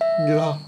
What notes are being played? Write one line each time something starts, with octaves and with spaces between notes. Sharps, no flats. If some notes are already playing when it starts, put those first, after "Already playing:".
E5